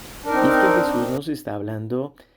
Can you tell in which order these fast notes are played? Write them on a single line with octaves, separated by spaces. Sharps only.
D4 A#4 D#4 C4